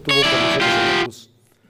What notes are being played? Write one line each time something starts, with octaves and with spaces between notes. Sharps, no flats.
C#5
E4 D5
F4 G4